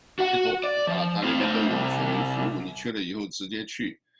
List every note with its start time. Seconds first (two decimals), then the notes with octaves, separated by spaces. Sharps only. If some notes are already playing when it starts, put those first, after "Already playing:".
0.19 F#4 F#5
0.64 D5
0.87 F3
1.23 C4 F4
1.40 A3 C5
1.70 C3 G3